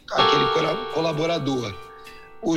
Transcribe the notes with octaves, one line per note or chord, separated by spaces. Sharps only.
F#4 G4 A4 A#4 F5 G#5